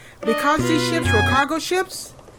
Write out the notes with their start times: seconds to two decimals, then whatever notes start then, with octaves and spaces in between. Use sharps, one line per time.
0.23 D4 D#5
0.59 B2 F4 B4
1.05 F#2 G#5